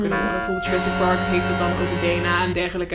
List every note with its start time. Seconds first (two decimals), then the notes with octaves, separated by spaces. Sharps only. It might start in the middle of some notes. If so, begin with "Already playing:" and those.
0.11 A2 F5
0.66 G2 C#3 F#3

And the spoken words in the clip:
Mm. kunnen worden. Bijvoorbeeld Jurassic Park heeft het dan over DNA en dergelijke.